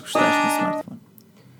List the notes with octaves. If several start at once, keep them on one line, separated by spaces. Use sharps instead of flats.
D4 D#5 G#5 A#5